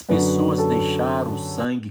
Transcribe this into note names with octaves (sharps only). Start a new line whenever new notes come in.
F#2 D3 F#3 B4
A4